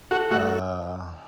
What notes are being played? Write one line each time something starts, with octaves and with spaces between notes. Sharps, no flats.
F#4 A4
A3 F#4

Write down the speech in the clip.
آه